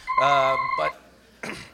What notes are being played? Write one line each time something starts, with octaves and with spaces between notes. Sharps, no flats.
C6